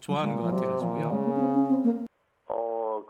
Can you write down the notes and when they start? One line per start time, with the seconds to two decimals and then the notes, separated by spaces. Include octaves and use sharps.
0.09 F#3
0.23 A#2 G#3
0.41 F3
0.52 C3 F#3
0.81 A#2 F3
0.97 D#3
1.11 C#3 G#3
1.25 A#3
1.36 C#4
1.40 C4
1.54 C#4
1.69 C4
1.84 A#3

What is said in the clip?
좋아하는 것 같아가지고요. 어,